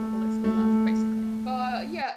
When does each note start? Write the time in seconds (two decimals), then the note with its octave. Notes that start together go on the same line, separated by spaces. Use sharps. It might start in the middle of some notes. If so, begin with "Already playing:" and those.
Already playing: A3
0.44 A3